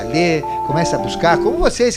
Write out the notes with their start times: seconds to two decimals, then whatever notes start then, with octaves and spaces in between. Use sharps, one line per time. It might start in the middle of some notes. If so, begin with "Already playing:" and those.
Already playing: E4 F4 G4 A4 D5
0.14 F5
0.43 A5
0.64 E4
0.71 D4 F4 D5
0.99 G3 G5
1.26 G3 F4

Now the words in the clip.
a ler, começa a buscar, como vocês